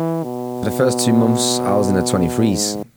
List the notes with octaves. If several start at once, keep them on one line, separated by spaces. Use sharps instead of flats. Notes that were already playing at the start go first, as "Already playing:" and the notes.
Already playing: E3
B2
G#2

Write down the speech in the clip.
for the first two months, I was in the 23s.